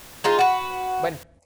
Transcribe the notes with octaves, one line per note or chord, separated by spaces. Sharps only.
G#3 D#4 F4
F#4 B4